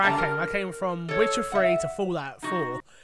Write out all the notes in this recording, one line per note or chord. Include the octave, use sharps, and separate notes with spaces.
D3 G3 A#4 E5 A5 A#5
A#4
A4 C#5
E5 F#5
D#4 F#4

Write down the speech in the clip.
I came. I came from Witcher Three to Fallout Four,